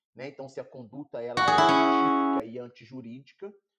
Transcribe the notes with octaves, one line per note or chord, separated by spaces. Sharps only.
F#4
G#4
E4
C#4